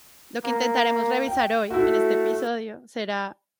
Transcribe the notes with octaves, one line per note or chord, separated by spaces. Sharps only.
A#3
G5
A3 E4 F#4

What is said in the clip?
Lo que intentaremos revisar hoy en este episodio será